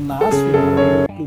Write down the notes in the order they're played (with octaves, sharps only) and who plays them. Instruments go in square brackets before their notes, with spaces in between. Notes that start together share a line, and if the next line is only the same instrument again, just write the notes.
[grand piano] A4
C#3 G#4
F#2 A4
F#2 C#5